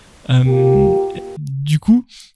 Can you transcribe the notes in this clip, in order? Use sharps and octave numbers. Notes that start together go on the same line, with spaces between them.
A#3 F4 G4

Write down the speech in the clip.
Euh, du coup,